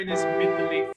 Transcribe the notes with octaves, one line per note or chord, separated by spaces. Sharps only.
E3 G4